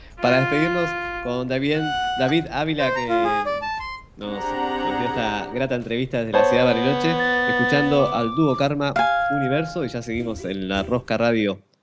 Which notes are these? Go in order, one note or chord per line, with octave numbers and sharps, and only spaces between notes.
F4
F#5
C5
A#5
F4
G#4
D5
A5
C6
C4 D4 G4 G#4 F#5 A#5
B3 C5 C#5 A5
A6
D6
F5 G#5